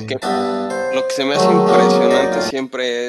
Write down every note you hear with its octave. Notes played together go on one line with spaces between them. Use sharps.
G2 B3 E4 B4 A5
C5
D#3 F#3 G#3 A3
F#3 G#3 A#3 B3 C#4
D#4 D5 D#5
A2 F4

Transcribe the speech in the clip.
sí. que, lo que se me hace impresionante siempre